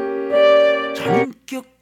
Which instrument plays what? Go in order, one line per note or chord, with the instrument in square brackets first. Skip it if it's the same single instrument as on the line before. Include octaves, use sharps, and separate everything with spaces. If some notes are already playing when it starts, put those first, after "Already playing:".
Already playing: [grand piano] A#3 C#4 G4
[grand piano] A#3 C#4 G4 [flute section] D5
[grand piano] B2 A#3 C#4 G4 A#4 [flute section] F#5